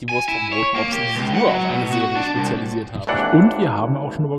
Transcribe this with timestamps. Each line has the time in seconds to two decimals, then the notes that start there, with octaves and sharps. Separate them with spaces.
0.09 G#5
0.28 E4
0.53 C#5
0.76 A#3
0.92 G4
1.15 C#2
1.35 F#5
1.47 F#3
1.69 B2
1.92 F#4
2.16 D4
2.36 C2
3.07 G#1 D#2 E3 D4 F#5